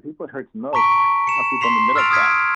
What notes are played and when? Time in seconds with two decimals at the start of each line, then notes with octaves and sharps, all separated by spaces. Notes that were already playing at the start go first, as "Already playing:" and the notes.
0.73 A5 A#5 C#6 B6 D7
1.27 C#7 E7
1.61 C6 B6 C7 F7
1.95 E6 F6 A6 D7 F7
2.11 D#6 F6 G#6 B6 D7